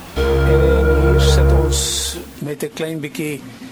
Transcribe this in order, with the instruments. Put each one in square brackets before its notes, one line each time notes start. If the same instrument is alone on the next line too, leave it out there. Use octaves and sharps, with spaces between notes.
[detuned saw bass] C#2 [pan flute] A#4